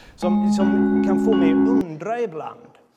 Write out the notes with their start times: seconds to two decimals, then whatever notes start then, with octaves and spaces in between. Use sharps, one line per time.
0.22 G#3
0.60 C#4 F#4
0.96 G#3
1.32 C#4 F#4